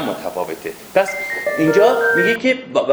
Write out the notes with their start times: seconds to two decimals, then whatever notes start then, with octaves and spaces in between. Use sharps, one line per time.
1.08 C7
1.30 A#6
1.46 D5
1.68 A#4
1.82 A#4
2.01 G6
2.18 A#6